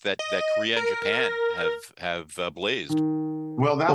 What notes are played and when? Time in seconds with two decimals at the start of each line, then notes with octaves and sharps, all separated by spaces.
0.19 D#5
0.77 A#4
2.89 D#3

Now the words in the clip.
that that Korea and Japan have have uh, blazed. Well, that